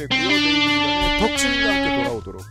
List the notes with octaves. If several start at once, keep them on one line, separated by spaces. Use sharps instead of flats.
C4
D4
C#4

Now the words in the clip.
했고요. 내일 이 시간에 덕질인과 함께 돌아오도록